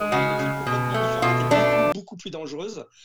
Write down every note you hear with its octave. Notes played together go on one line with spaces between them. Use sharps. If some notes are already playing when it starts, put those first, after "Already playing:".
Already playing: G#3
C#3 F#4
C#3
B2
A3
B2 F4
A3 D4